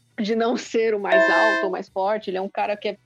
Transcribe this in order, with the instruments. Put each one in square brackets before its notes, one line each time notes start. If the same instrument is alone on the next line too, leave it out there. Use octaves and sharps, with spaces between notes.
[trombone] E4 [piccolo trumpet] C5 [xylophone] E5 [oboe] A5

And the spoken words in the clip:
de não ser o mais alto ou mais forte, ele é um cara que é